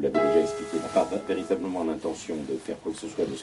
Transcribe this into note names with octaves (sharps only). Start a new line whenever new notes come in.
G#4 E5